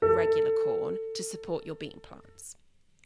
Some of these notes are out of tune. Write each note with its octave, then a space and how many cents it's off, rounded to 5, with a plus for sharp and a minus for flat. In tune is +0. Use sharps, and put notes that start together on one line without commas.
A4 +20